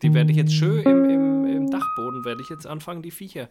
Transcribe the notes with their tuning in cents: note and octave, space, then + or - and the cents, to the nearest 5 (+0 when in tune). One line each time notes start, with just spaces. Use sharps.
D#3 -10
C#4 -30
D#6 +15